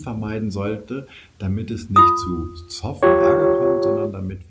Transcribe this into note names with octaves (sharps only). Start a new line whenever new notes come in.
F4 D#6
F4 G4 C#5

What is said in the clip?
vermeiden sollte, damit es nicht zu Zoff und Ärger kommt, sondern damit